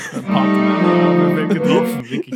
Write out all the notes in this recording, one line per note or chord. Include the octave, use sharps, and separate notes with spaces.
G3 A3 D#4
F3
F#3 A#3 B4